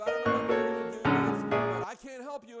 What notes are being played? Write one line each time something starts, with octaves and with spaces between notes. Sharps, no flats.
A#4 D#5
A1 A#3 D#5 C#6 F#6
A#3 F#4 A4 A#4 C#5
A#1 F#2 D3 C#4 A#5
G#3
A#1 G#4 D5 E5 D#6